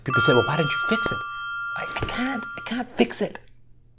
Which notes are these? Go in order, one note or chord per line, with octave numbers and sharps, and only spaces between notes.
D6 F6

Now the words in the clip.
People say, well, why don't you fix it? I, I can't. I can't fix it.